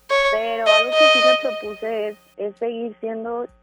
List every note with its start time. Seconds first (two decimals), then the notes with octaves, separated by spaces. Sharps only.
0.10 C#5
0.67 D#5
0.95 D#5